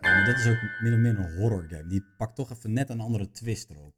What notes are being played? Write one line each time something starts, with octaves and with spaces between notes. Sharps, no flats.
F#6 G6 A6 C7